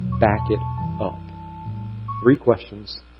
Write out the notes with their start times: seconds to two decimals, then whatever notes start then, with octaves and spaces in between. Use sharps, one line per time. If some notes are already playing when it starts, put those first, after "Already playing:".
Already playing: E2 B2 F#3
0.12 C#6
0.34 A5
0.77 F#2 E3 G3 A5
1.66 A2 G3
2.08 C#6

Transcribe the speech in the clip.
back it up. Three questions.